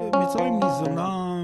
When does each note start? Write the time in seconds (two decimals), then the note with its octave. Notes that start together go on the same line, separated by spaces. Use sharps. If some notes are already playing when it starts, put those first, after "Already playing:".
Already playing: F3
0.13 C#4
0.38 F3
0.62 C#4
0.85 C#3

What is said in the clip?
מצרים ניזונה